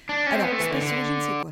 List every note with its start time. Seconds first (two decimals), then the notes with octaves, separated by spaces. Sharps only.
0.09 D4
0.26 C#4
0.34 C4
0.43 B3
0.52 A3
0.60 E3
0.71 D3
0.82 D3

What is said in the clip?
Alors, Space Origin, c'est quoi?